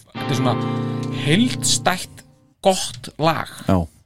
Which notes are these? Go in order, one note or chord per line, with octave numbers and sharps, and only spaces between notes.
A#2 D3 C4 G4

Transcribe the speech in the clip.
þetta er svona heildstætt gott lag Já,